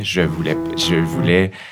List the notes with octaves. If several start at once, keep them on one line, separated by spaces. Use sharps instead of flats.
E2
E3
E2
C3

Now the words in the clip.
Je voulais, je voulais,